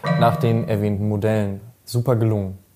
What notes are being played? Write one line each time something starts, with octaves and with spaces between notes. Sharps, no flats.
D3 E3 F3 D#5 F5